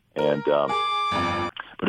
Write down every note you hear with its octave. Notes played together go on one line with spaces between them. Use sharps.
A#4
G#4 D6
G1 F2